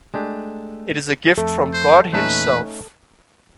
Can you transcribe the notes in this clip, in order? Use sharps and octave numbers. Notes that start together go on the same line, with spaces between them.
G#3 A3 D4 G4
F2 A3 A4
C5
E2 A#2 A3 C#4 D#4 B4 A5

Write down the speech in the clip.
It is a gift from God Himself